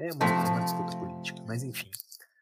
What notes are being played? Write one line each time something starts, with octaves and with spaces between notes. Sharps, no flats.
C3 F3 A3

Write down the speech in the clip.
É uma, é uma disputa política, mas enfim.